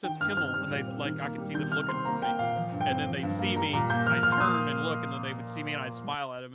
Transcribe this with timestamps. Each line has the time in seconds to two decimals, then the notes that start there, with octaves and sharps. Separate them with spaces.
0.04 D#3 G5
0.20 G2 F6
0.37 C4 F6
0.54 G3 F6
0.70 A#2
0.87 C4
1.05 D#3
1.21 A#3
1.38 G3
1.54 D#3 G6
1.71 C3 F6
1.88 C4 C6
2.05 A#3 A#5
2.22 A#3 G5
2.39 A#2 F5
2.56 F3
2.72 G2
2.81 G5
2.90 C4
3.06 F3
3.23 G2
3.39 A#3
3.56 G3 A#5
3.73 A#2 A#5
3.90 A#3 G6
4.06 F3 F6
4.23 A#2 F6
4.32 C6
4.40 A#3 D#6